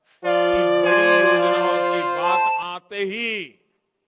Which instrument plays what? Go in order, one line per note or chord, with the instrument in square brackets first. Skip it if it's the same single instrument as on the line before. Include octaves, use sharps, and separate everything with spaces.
[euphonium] F3 [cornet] F4 [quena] D5
[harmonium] C5 [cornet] G#5
[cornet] F4
[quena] A5